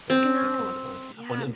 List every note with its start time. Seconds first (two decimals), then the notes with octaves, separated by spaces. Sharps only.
0.10 C4